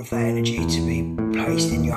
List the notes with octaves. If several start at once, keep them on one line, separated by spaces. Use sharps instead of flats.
A#2
E2
A2
E3
D#2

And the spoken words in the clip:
of that energy to be placed in your